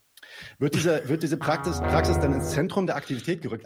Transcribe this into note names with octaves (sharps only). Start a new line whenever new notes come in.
C#3
E2
G1 C#2 D#3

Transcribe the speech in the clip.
Wird diese, wird diese Praxis, Praxis dann ins Zentrum der Aktivität gerückt?